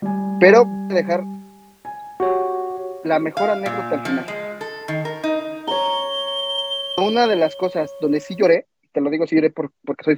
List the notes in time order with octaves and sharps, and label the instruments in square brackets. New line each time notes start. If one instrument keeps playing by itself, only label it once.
[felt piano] G3 G#5
G#5
[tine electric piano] F#4 C#5 [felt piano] G4
[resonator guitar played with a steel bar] F5
A#2
F3
G#3
A4
D#3
A#4
D#4
[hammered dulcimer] C#5 A#5 [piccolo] G7